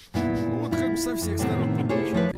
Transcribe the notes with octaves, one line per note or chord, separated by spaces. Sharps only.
A#2 B3 E4
E4 F4
F2
A2 C3 D#3 G3 B3 C4
A3 E4 G4 G#4 C5 C#5
F3 E4 B4